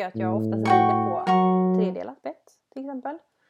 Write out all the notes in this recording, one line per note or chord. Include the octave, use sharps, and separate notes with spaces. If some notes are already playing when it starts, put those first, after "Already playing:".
A2
F#4 G5 C#6
F#3 A#4 F#5 C#6